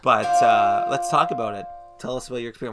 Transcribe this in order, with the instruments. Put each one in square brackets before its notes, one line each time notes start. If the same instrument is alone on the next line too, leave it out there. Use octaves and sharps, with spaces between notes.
[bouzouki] F4 C5 D5 F5